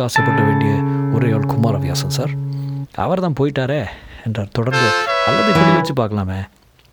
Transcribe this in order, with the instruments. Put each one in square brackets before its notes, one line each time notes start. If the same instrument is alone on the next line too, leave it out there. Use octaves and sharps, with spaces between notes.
[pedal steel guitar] C#3 A4 A5
[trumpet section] F4 A4 C5
B4 C#5 E5
[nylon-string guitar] E3